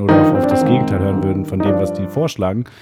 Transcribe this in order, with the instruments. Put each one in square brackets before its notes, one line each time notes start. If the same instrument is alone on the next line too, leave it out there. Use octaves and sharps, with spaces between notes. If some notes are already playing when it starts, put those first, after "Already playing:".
[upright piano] G2 D3 D#3 F3 D#4
C4
D4
C4
G#2 D#3
G2 D#3
D#4
G2 F3 D4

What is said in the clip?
oder auf, auf das Gegenteil hören würden von dem, was die vorschlagen,